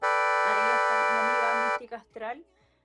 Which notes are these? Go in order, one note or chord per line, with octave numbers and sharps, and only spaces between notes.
A4 B4 D5 G5